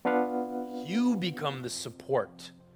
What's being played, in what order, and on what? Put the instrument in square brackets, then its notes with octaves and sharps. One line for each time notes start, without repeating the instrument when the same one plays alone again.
[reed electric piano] B3 D4 F4 B4 F5 F#5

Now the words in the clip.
You become the support